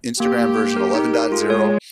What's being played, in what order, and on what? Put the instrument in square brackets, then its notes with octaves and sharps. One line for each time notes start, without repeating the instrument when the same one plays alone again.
[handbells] A#3 [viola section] G4
[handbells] A#3
A#3
A#4
D#4
A#4
[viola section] G#3 [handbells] F4
[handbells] C#5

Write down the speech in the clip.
Instagram version 11.0